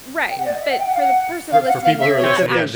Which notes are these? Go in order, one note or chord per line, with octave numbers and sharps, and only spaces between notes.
G5
F#5
D5
D#5
E5
F#5
G5
F#5
F5
F#5
F5
F#5
F5
E5
C#5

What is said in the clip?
Right. Yeah. But for the person For, for listening, people who you're are not listening, yeah, this,